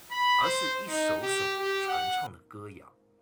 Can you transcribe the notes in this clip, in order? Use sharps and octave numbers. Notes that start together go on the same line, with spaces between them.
B5
C5
D#4
G4
G4
F#5